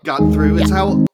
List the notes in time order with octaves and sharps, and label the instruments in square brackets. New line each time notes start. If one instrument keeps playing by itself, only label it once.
[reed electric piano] D#2 D#3 G#3 D#4 G#4
D#3 G#3 C4 D#4